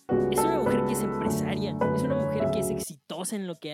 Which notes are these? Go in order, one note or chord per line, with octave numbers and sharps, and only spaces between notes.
C#2 C#3 G3 B3 F#4
A4
C#2 C#3 G3 B3 B4
F#2 D3 A3
F#2 D3 A3 B4
C#5
D2 C#3 F#3 E5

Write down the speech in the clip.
Es una mujer que es empresaria, es una mujer que es exitosa en lo que